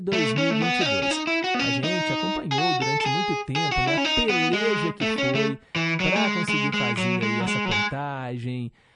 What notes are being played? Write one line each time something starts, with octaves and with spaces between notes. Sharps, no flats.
A3
C#4
A3
B3
D#4
C#4
C#4
D#4
E4
F#4
B3
C#4
D#4
G#4
F#4
A4
A4
G#4
G#4
F#4
E4
C#4
D#4
B3
G#3
A3
C#4
A3
E3
F#3
A3
G#3
G#3
G#3
F#3
G#3
F#3
G#3
F#3
G#3